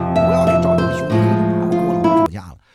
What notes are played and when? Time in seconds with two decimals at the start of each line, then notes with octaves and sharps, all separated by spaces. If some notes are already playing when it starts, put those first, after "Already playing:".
Already playing: F2 C3 F3
0.16 E5
0.47 E5
0.78 C5
1.10 A2 F3 G#3
1.72 F4
2.04 E4